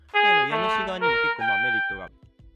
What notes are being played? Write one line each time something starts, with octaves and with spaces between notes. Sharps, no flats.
G#4
A3
A#4
G5